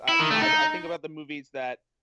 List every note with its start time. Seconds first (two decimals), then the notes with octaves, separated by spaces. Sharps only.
0.09 E4
0.20 D#3
0.31 A3
0.42 D#4